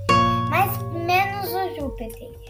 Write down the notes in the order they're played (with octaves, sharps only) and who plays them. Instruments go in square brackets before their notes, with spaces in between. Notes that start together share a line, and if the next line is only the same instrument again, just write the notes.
[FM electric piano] A#2 F3 [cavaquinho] C#5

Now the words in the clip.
mas menos o Júpiter,